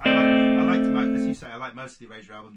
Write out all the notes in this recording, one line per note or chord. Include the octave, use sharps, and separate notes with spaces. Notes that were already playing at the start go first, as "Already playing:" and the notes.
A3 C4 C5 D5 D#5